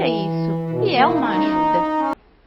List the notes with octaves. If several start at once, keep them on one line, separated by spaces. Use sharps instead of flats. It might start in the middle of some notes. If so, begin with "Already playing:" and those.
Already playing: E3
E3
B2
A#3
E4
D#4
C#4
D#4
C#4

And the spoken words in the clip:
a isso e é uma ajuda.